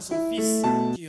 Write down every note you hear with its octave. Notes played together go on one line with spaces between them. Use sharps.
E4
A3
B2 A5